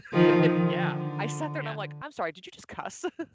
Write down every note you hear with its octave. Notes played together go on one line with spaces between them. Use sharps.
D#3 F3
D#3
D3